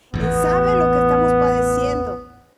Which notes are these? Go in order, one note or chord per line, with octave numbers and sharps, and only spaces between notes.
A1 E2 B3